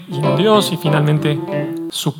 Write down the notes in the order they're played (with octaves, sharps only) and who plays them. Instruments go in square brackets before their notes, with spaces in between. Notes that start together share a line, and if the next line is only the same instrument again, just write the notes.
[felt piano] F3
[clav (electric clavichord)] G3 C4 E4
[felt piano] F3
[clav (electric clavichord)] C3
G3 C4 E4
[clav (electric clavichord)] G2 [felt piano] E3
[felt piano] F3
[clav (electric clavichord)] D3 G3
[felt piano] E3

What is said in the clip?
y en Dios y finalmente su